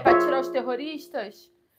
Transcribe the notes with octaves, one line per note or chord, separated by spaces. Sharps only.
F4 G#4 C#5 E5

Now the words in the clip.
Para tirar os terroristas?